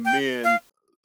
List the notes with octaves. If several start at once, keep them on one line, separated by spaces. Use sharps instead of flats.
G5
F5